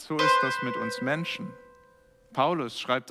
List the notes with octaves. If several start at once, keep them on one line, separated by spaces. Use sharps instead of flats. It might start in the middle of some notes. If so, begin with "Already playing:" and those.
B4 C5 C6